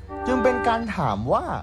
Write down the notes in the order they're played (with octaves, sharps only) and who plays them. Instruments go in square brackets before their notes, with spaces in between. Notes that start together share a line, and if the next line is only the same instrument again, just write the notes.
[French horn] D4 [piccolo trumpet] G4